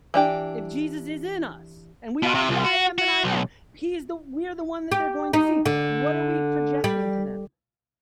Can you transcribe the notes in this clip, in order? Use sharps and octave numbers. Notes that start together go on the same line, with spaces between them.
E3 D4 G4
B2
C3
C2
F#4
F#4
B1
G4
D#4
D3
G3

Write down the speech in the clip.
If Jesus is in us And we are the I am that I am. He's the, we're the one that they're going to see. What are we projecting to them?